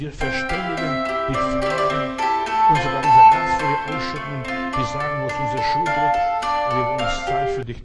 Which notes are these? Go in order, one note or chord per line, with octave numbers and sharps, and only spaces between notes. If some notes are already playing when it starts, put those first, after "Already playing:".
C4 G5
E4 G4 F5
C4 E5
E4 G4
C4 D5
E4 G4 C5 D5
D5
C4
E4 G4 A4
A3 A4
C4 F4 B4
A3 A4
C4 F4 B4
A3 C5
C4 F4
A3
C4 F4
D4 D5
A4
D4
A4
D4 F5
A4
D4 D5
A4
C4 F5
G4